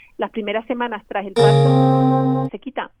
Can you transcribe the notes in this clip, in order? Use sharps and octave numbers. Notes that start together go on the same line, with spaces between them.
C#3 A#3
C4